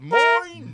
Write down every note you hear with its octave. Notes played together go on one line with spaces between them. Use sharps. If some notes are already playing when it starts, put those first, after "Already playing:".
A#4